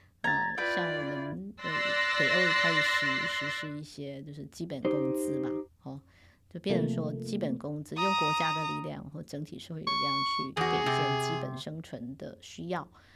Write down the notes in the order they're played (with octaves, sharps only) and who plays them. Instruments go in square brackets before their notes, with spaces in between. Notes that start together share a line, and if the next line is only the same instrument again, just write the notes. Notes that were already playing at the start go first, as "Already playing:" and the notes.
[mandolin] A#5 [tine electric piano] G#6 A6
[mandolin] E4 B4 G5 [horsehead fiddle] F4 D5
[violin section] D5 C6 E6 F#6 A6 A#6
[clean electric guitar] D#4 G4 C5
[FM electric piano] C3 F3 A3 A#3
[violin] A#5 D#6
[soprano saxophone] C#6
[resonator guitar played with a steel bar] E2 F#4 [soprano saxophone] G#4
[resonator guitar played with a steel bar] C3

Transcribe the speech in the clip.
呃，像我们呃北欧也开始实实施一些就是基本工资吧，哦，就变成说基本工资用国家的力量或整体社会力量去给一些基本生存的需要。